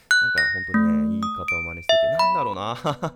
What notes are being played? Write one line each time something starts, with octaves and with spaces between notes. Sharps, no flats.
F#6
A#6
A3
D#6
D7
E5
B5